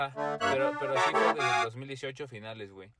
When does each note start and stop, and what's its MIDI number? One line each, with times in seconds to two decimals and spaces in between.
0.16 0.34 50
0.16 0.34 57
0.41 0.53 43
0.41 0.53 58
0.41 0.53 73
0.41 0.53 76
0.41 0.53 90
0.57 0.90 62
0.95 1.09 66
0.95 1.09 69
0.95 1.09 73
0.95 1.09 76
0.95 1.09 82
0.95 1.09 86
1.14 1.31 57
1.14 1.31 58
1.14 1.31 64
1.14 1.31 67
1.14 1.31 69
1.14 1.31 73
1.39 1.63 66
1.39 1.63 77
1.39 1.63 80
1.39 1.63 86
1.39 1.63 87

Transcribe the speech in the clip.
ajá. Pero pero sí fue desde el 2018 finales, güey.